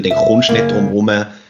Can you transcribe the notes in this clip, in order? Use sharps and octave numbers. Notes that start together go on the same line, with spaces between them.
E5
F#2 C#3 A#3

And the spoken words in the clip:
dann kommst du nicht darum herum,